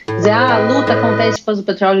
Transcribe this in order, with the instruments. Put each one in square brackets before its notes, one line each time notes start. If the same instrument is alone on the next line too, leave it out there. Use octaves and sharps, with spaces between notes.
[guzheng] A2
[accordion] D#5
C5
[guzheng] C4 [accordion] B4 D#5
[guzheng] A2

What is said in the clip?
Dizer, ah, a luta acontece por causa do petróleo.